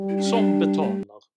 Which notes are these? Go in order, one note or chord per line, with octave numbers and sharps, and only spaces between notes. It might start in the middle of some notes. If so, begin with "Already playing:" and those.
Already playing: G3
E4
D4
C#4
D4
A3